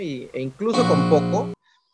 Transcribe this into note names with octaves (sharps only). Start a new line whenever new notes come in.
A#1 F#4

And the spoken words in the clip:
Y, e incluso con poco,